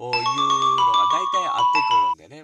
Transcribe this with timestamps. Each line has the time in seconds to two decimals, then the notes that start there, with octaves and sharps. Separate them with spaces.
0.13 A5
0.26 C#6
0.38 D6
0.50 C#6
0.62 D6
0.78 B5
0.94 D6
1.10 C#6
1.34 C#6
1.59 B5
1.75 A5
1.91 B5